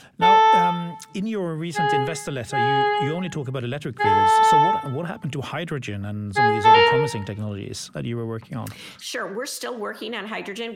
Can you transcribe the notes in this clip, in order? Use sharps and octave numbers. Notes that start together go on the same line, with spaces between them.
A4
G#4
G#4
G#4
A4
G#4
A4
A#4